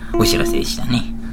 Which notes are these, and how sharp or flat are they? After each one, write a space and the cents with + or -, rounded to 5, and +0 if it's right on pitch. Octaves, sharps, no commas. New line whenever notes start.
F4 -35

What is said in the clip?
お知らせでしたね。